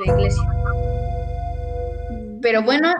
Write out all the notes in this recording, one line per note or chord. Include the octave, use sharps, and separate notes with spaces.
G1 D2 G2 A#2 B4 F5